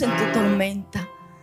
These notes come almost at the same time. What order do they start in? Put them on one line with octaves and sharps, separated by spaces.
C3 E3 F#2